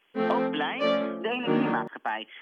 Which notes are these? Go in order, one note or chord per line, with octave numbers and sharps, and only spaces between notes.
F3 A3 C4
F3 A3 C#4 D5
D#3 F#3 A#3 D4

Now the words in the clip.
Ook blij, de energiemaatschappij.